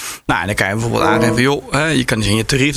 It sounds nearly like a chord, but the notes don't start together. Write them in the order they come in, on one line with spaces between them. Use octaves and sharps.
E3 D#3 A3